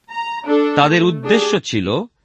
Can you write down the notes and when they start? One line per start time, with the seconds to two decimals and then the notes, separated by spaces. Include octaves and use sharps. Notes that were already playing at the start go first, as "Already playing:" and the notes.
0.11 A#5
0.46 D4 A4
0.87 A3
1.24 D4 G4 G#4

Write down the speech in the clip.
তাদের উদ্দেশ্য ছিল